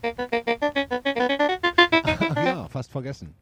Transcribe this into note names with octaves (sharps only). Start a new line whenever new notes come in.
A#3
B3
A#3
A#3
D4
C#4
B3
C#4
A#3
B3
C#4
D4
F#4
F4
F4
E4
D#4
E4
D4
C4